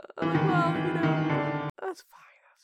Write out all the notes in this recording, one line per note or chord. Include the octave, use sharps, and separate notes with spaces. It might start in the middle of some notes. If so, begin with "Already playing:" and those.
E3
D#3
E3
E3
D#3
D3